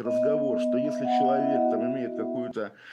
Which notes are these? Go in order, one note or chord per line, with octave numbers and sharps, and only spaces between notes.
B3 D#5
B3
B3
B3 E5
F#5
B3
E5
E4 D#5
E5
F#4
F#4
B3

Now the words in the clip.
разговор, что если человек там имеет какую-то